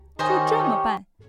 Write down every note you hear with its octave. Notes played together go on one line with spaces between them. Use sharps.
D#3 D#4 G4 C5 C#5 D#5 G#5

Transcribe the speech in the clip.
就这么办。